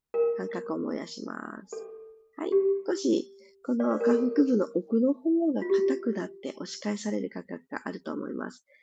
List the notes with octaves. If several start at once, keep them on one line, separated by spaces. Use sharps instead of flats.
A#4
A4
G4
D5
C5
A#4
A4
F4
G4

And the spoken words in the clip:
感覚を燃やします。はい。少しこの下腹部の奥の方が硬くなって押し返される感覚があると思います。